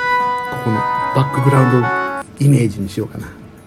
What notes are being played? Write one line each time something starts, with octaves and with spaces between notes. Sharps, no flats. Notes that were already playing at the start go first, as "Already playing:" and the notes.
Already playing: B4 B5
B3
B3
D#4
C#4
C#4
C#6
B5
F#4 A4 A5
C#4 F#4 F#5